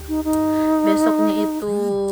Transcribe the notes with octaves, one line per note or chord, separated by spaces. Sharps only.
D#4
D#4